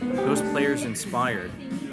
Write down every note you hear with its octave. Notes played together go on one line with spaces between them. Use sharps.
B3
C5
G4
A3
D4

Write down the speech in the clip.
those players inspired